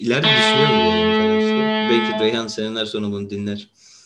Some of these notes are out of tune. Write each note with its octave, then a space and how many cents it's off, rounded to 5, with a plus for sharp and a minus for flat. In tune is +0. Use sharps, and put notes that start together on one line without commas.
A3 -25